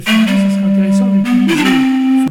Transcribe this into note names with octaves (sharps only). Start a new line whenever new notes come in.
A3
G3
B3
E4
D4
C4